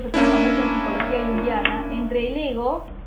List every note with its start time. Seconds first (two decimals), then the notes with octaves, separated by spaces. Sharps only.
0.14 A#3 C#4 D4 E4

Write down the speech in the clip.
se trabaja mucho en psicología junguiana, entre el ego